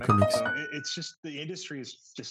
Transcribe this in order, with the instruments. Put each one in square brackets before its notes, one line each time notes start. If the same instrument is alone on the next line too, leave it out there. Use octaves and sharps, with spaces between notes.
[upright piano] D#6
D#5
D#5
F#6